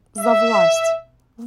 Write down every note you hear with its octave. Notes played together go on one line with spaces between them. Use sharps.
E5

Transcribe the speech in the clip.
за власть в